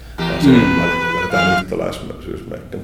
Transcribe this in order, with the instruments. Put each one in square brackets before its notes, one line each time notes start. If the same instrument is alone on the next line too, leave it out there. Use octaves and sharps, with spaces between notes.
[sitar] E2 A#3 G4
[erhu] B4
[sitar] A#2 E3 [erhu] F5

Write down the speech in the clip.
asioiden mm. välillä vedetään yhtäläisyysmerkki.